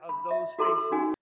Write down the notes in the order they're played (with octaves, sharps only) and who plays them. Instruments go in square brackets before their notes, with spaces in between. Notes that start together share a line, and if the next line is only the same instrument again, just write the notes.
[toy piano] B5
E5
F#4 A4 A#5 C6 E6
C#4 D#4 F#4 G#5